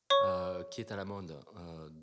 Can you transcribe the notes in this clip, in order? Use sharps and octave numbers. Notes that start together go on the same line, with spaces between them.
C#5 C#6